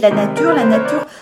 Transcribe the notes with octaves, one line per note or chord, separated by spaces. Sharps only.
C3 D#3 G3
A#4
B4
C5
C#5
D5